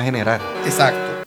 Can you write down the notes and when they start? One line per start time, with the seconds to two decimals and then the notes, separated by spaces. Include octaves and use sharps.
0.11 E2
0.39 D#2 C3 A#3 B4 D5
0.55 D3 D#3 F#3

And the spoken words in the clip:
a generar. Exacto.